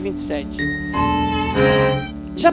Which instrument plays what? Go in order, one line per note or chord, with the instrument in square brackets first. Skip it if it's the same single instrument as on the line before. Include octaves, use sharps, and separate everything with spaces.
[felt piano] D3 [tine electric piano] A#6
[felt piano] E1 D4 C6 [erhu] A4
[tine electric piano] C#3 [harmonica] G#3 C4 [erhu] G5